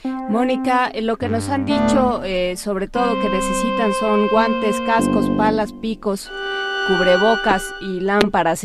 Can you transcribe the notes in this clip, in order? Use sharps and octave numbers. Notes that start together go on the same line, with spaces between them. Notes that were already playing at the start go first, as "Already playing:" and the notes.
C4
G2
D2 A2 A3 B3 D4
G3 C4 C5
A#3
G1
G4 F#6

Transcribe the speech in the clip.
Mónica, lo que nos han dicho, eh, sobre todo que necesitan son guantes, cascos, palas, picos, cubrebocas y lámparas.